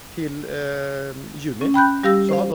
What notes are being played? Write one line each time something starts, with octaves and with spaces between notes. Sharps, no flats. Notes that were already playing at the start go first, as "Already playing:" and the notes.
C#4
G5 B5 F#6 G6
G3 G4 F5 E6 A#6
C5 F5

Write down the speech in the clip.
til eh, juni så hadde